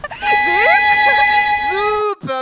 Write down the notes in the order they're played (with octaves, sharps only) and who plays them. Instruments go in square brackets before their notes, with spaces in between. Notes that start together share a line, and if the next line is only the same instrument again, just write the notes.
[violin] G#5 B6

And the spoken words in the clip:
zip, zoup.